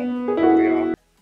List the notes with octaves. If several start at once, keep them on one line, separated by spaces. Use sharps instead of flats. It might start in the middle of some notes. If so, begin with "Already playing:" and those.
Already playing: B3
G#4
E4
F#4